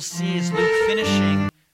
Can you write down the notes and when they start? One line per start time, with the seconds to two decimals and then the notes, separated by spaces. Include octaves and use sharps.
0.13 F3
0.53 A4 A#4
1.00 G2 D4